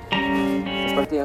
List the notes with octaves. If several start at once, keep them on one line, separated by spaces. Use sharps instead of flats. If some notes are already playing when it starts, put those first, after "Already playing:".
G3 C#4 A#5
G3 C#4